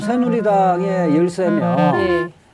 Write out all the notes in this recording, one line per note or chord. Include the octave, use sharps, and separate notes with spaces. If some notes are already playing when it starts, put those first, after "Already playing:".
G#3
A#3
F3
G#3
F3
G#3
F3
F3
F4
F4